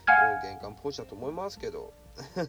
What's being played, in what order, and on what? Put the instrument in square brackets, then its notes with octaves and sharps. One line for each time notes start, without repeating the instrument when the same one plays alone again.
[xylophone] F5 F#5 G#5 F6 G#6